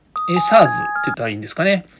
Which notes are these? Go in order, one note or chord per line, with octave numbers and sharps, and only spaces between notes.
D#6
G#5
G#6
F6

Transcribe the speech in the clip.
SARS って言ったらいいんですかね。